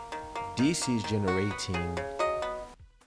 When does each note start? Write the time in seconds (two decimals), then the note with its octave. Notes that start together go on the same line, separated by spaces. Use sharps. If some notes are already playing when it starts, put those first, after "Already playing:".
Already playing: A#3
0.12 D#3
0.35 A#3
0.59 D#3
0.82 A#3
1.04 D#3
1.28 F#3 F#4
1.51 B3
1.74 C#3 G#4
1.97 C#3
2.19 F#3 D#5
2.42 B3